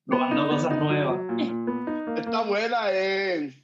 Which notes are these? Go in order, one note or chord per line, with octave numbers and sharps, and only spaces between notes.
B3
D#4
B3
D#4
F#3
F#3
A#2
A#2
B3
D#4
A#3
A#3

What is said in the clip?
Probando cosas nuevas. Está buena, eh.